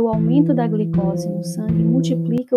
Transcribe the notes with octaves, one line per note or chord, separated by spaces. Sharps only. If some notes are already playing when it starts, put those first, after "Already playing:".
E3
F3
E3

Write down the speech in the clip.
o aumento da glicose no sangue multiplica